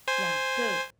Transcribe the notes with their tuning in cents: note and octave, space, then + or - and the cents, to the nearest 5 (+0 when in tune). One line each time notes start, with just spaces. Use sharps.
C5 +0 G#5 -10